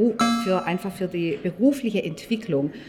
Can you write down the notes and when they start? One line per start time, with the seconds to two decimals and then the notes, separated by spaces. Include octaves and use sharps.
0.20 A#3 E6